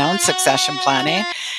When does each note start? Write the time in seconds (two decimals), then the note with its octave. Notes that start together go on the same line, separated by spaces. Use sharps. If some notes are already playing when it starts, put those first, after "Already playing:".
Already playing: F4
0.27 F#4
1.07 F#4
1.16 F4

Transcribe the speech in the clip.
own succession planning